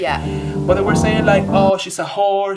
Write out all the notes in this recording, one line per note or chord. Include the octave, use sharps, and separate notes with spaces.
D#2
D3 G3
D#2
D3 G3
G1
F2 D#3 A#3 F4
G1
F2 D#3 A#3 F4
G2
D3 A3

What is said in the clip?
Yeah. But they were saying like, oh, she's a whore.